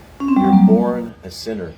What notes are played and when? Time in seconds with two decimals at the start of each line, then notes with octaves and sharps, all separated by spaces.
0.20 C#4
0.28 C4
0.36 G3
0.45 F#3
0.53 A#3